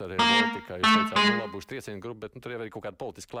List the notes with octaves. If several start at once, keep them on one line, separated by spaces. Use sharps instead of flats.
A#3
A3
G#3